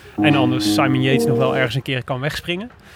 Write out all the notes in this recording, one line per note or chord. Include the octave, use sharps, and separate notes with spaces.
G#2
G#2
A#3